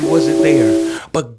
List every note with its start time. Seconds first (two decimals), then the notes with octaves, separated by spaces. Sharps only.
0.03 E4 G4 C#5
0.39 E4 G4 C#5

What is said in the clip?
wasn't there, but